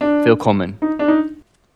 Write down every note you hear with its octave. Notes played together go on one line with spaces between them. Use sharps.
D4
D#4
D4
D#4